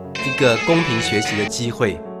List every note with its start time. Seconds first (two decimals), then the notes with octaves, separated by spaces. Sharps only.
0.16 C5
0.38 A4
0.56 G#4
0.69 E3
1.01 F#5
1.26 D#3